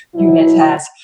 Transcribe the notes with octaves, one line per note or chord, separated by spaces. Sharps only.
B2 F#3 E4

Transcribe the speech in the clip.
unit test.